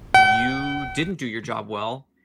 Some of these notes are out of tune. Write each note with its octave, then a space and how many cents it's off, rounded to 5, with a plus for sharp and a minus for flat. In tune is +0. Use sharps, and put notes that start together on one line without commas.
F#5 +45